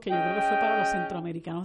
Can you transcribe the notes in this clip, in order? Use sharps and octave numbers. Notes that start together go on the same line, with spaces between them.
C#4 G#4 D#5 G5